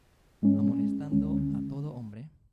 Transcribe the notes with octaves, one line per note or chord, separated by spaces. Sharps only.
G#2 G#3 C#4
D2 D3 G#3 C#4